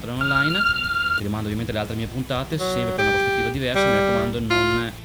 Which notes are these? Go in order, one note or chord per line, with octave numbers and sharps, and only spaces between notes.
F6
F#3
G4
G3
F4